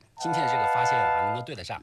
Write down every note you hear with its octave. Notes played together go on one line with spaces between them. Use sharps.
B4 D#5 F5 F#5 A5